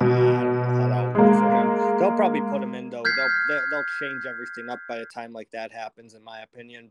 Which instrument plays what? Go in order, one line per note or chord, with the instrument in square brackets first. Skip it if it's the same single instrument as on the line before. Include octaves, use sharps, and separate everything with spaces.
[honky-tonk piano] B2
G#3 A#3
[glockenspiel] F6 G6 G#6 B6 C7